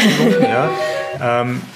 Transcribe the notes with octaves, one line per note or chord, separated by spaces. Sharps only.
G4
B4
G5
F#4
D#5
C#5